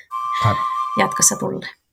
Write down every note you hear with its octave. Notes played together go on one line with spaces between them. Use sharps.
C6 D6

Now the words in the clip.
Aivan. jatkossa tulee.